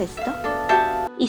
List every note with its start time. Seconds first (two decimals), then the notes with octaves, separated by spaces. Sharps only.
0.17 E5 F5
0.44 D4 A4
0.69 F#4 G4 E5 F5 G5 A5